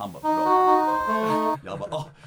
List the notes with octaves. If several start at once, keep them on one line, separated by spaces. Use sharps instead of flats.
D#4
F#4
D#4
C5
A3
D#4